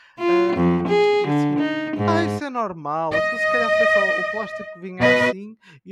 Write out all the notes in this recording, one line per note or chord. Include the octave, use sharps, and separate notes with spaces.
F4
F2
G#4
D3
D#4
G#2
D#5
B2 B4 D#5